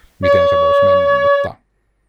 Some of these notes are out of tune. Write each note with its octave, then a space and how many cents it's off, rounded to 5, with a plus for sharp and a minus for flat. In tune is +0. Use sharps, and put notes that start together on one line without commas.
C#5 +35